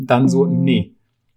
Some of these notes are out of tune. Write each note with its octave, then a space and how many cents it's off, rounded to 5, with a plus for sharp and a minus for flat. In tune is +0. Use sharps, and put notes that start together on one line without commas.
F3 -5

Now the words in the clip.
Dann so, nee.